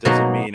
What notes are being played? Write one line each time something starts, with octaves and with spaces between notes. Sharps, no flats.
B2 F#3 A#3 D#4